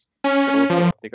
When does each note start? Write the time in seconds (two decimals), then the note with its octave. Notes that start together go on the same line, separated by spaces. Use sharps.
0.24 C#4
0.70 F3